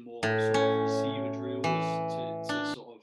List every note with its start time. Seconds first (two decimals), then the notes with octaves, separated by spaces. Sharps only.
0.23 A2
0.54 C#4
1.64 E3
2.49 D4